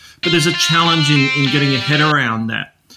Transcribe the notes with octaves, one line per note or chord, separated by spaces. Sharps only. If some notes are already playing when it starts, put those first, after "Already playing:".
F4
F4
D4
C4
G3
F3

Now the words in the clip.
But there's a challenge in, in getting your head around that.